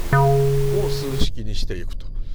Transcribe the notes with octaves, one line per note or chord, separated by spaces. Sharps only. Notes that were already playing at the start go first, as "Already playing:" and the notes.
C#3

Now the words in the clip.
を数式にしていくと